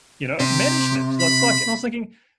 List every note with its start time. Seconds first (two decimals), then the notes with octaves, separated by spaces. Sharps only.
0.40 C3 G4
1.20 B5